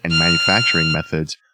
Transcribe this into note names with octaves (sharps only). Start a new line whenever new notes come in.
F6